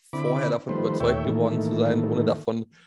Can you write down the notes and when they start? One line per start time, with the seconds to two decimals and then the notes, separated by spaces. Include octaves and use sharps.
0.13 D3 C4 E4 B5 D6
0.69 D#3 F3 G3 A3 B4 C5
1.00 D#2 A#2 A3 C#5 E5 G5
1.25 A2 D#3 E3 A3 A#3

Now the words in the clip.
vorher davon überzeugt geworden zu sein, ohne davon,